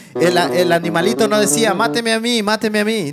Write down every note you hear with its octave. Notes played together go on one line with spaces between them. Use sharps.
B2
C#3
B2
G#2
B2
C#3
C#3
D3
F3
C#3
D3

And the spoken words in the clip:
el, el animalito no decía, máteme a mí, máteme a mí.